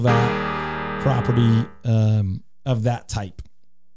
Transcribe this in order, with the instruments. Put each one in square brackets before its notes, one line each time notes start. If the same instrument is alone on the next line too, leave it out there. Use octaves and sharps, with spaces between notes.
[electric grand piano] D#2 G3 G#4 A#4 D6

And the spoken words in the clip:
that property um, of that type